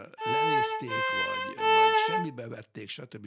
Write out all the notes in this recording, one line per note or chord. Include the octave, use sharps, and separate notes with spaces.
A4
C5
A4